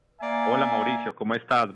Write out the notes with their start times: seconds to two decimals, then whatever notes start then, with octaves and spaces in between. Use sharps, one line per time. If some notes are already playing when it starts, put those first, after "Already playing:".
0.20 A#3 D5 E5 G#5